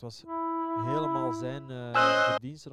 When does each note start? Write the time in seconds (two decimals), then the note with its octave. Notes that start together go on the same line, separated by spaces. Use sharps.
0.21 E4
1.95 C#4 C5 D#5 G#5 E6 F#6